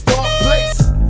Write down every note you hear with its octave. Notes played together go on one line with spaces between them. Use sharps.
D#5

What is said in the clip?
dark place.